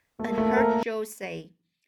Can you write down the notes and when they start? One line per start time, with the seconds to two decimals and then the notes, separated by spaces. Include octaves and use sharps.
0.19 A3 A#3
0.38 A3
0.57 A#4